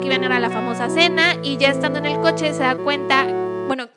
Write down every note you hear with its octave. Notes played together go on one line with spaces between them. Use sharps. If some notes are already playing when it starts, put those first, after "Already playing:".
Already playing: B2 F#3
G4
F#4
E4
A2 E3
C4
A4
A2 F#3
F#4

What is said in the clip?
que iban a ir a la famosa cena, y ya estando en el coche se da cuenta, bueno,